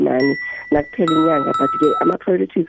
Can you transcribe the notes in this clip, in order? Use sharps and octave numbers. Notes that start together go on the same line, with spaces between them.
B6
E6
E6
E6